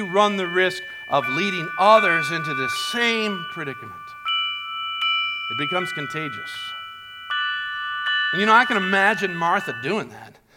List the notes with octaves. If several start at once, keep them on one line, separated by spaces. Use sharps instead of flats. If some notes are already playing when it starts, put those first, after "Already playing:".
Already playing: A6 D7 F#7
A6 D7 F#7
D6 F#6 D7
D6 F#6 D7
F#6 D7 F#7
F#6 D7 F#7
E6 D7 F#7
E6 D7 F#7
F#6 B6 D7 F#7
F#6 B6 D7 F#7
D6 F#6 A6 F#7
D6 F#6 A6 F#7
D6 A6 E7
D6 A6 E7